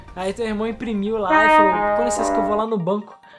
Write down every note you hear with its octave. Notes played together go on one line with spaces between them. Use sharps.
D#4
G#3
G2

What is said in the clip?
Aí teu irmão imprimiu lá e falou: com licença que eu vou lá no banco